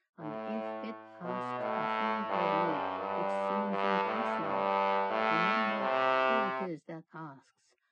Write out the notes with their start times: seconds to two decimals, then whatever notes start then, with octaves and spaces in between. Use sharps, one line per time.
0.20 A2
1.25 B2
1.59 A2
2.30 G2
2.65 F#2
3.00 G2
3.71 G2
4.05 A2
4.41 G2
5.10 A2
5.80 C3